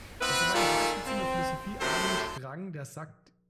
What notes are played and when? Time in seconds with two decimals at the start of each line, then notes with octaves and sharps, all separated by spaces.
0.21 B3 C4 E4 B4
0.54 A#2 D#3 G3 F4 G#4 A4
1.07 C4
1.81 F#2 A2 C3 A3 D4 C5